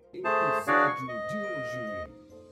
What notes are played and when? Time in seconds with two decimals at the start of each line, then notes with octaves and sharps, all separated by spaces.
0.24 A3 G#4 C5 A5
0.67 D4 F#4 G#4 C#5 D5 F5
0.87 C#6
1.08 D#5